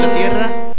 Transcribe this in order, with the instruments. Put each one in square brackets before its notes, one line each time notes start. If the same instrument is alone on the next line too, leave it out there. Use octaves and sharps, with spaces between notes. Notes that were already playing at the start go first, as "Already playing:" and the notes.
Already playing: [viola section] G#3 B3 G4 B4 [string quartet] A#3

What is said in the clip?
la tierra,